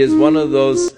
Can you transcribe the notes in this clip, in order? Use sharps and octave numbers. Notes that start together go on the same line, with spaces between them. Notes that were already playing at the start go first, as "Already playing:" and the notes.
D#4
F4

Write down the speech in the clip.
is one of those